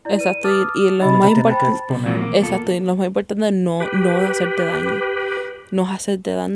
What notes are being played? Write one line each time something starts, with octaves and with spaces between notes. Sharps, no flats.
E4 D5
B4 D#7
A5 D6 D#6 F6 A6
D#4 G4 D#5 E5 B5 A6
A#5
C5 G5 A5 B5 A6
B1 C3
E3 F3 G#3 A#3 C4 F#4
A#3
E2 B2 F4 G4 A4
A#3
G4 B4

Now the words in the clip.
Exacto, y, lo más importante Exacto, y lo más importante es no, no hacerte daño. No hacerte